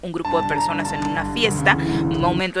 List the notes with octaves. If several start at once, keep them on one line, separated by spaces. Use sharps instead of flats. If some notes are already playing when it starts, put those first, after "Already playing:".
G2 A5
D3
D3 A#5
G2
D3 A5
D3
G2
G2
D2
C#3
E3
D2
C#3
C#3